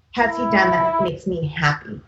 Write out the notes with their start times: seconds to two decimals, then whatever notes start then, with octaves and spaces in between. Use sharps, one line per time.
0.19 E4